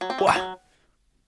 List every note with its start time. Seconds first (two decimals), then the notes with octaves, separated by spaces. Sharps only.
0.01 F#3
0.10 C4
0.18 E3
0.27 C4
0.36 F#3